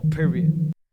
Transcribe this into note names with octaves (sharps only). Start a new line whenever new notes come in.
D#3
F3
F3
D#3